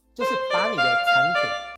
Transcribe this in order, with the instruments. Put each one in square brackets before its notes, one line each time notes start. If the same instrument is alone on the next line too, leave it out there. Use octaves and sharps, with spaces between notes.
[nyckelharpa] C5
D5
F5
F5
D5